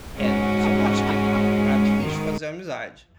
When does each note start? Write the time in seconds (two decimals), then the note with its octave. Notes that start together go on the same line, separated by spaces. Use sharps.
0.16 G#2 G#3 C#4 F#4
2.04 G#2 D#3 G#3